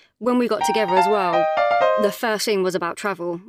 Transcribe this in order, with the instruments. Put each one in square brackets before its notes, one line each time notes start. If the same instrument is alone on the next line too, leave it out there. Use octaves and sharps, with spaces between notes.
[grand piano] G5 A#5
A#5
F5 A5
D#5 G5
D5 F5
F5
C5 D#5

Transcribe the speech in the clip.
when we got together as well, the first thing was about travel.